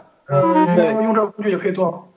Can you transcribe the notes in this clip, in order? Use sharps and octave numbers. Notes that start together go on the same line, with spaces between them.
C#3
E4
D#4
F3
A3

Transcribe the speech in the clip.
呃，用用这个工具也可以做。